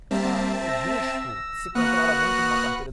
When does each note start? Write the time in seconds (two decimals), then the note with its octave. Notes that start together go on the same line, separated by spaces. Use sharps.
0.11 G3 A#3 C4 E5 A5
0.66 E6 A#6
1.75 A#3 F#4 B4 F#5 C#6 D#6 F6 F#6